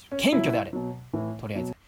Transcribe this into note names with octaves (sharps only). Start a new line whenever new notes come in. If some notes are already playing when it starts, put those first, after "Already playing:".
C#4
B2 F#3 E4
B2 F#3
A2 E3
B2 F#3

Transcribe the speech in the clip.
謙虚であれ。とりあえず。